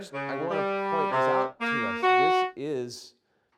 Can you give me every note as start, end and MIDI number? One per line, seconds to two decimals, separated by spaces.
0.13 0.45 49
0.50 1.08 55
1.11 1.43 48
1.61 1.97 58
2.02 2.43 66